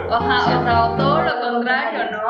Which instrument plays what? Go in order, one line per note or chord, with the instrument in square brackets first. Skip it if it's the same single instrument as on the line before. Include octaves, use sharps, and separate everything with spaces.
[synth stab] F2 [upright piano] G#4
[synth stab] D#3 G#3 C4 [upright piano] F4
[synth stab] F2 [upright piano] G4
[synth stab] D#3 G#3 C4 [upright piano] F4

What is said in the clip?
Ajá, o sea, o todo lo contrario, ¿no?